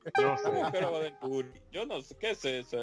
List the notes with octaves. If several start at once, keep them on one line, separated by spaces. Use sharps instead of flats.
G#4 G5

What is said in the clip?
no sé. ¿Cómo que lo va del Buri? Yo no sé, ¿qué es eso?